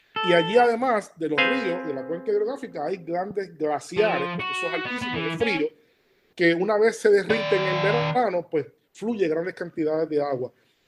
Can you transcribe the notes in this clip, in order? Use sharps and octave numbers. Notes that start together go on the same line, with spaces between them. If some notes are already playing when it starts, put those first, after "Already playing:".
A4
C4 G#4 B4 C5 F5 G#5
F3
F#4
B3
B3
E3
C#4
D#3 D5